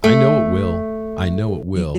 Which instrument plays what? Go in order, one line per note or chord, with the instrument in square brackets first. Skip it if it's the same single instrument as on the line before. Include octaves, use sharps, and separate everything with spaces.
[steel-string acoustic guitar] A3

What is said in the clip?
I know it will. I know it will.